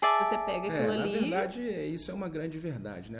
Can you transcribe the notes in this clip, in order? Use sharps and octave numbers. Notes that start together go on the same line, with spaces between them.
G#4 D5 E5 A5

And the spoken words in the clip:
você pega aquilo é, ali. Na verdade, isso é uma grande verdade, né?